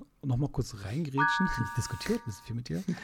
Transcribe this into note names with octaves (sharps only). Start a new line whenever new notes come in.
A#5 D6 F#6 G#6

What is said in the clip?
noch mal kurz reingrätschen. Ich diskutiere ein bisschen viel mit dir.